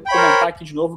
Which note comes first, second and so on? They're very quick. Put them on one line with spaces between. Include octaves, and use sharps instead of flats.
G5 B5 C#5 C5 A#4